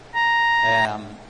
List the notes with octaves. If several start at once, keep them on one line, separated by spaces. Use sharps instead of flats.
A#5